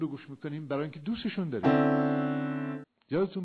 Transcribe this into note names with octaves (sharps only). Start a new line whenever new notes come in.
D3 C4 C#4 E4